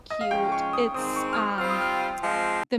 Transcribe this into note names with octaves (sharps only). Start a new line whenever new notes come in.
D#5
F5
C#3 F3 G#3 C#4 G5
C#6
D#6
D#3 G#3 C4 D#6
C#6
F6
D#6
G3 C4 F4 F6
D#6
F6
F3 G#3 C4